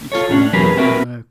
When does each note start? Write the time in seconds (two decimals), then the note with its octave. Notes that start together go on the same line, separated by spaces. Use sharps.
0.12 F4 A4 C#5
0.30 A2 C#4 D4
0.53 E2 F#3 G4 G#4 A#4 B4
0.77 C4 E4 F#4 A#4 B4